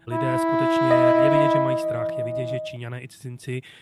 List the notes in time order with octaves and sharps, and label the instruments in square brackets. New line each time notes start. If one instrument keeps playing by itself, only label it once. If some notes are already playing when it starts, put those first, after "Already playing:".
[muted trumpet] E4
[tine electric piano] D#5